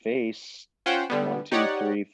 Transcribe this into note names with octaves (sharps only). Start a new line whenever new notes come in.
C#4 F4 C5 F#5 G5
D3 G3 B3
D#4 G4 C#5 D5 F#5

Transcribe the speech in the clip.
face one, two, three,